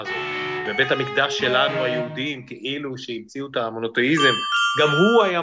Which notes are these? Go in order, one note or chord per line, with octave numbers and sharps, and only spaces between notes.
F#4 A4
F#5
G#4
G#3 D#5
D#3
D6 G7
F6 F7 G7